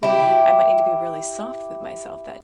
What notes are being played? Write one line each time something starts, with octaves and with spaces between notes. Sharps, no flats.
E4 G4